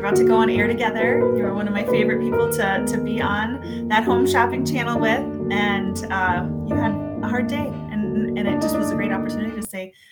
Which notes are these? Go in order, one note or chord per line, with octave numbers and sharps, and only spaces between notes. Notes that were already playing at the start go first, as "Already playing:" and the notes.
Already playing: D#2 A#4
D3 F3 A#3 F#4
B1 A#4
A#2 F#3 B4
A#4
B4
D2 D5
D5
D3 F#3 A#3 B4
D#2 A#4
D#3 G#3 B3
F2
F3 A#3
F#2 F#4
D#3 F#3 A#3 D#4
D2 D4
D3 F#3 A#3
F1
D#2 D#3
G#1 D4
G#2 F3 A#3
D#2
D3 F#3 A#3
D2 D4
D#4
D4
D3 F3 A#3
D2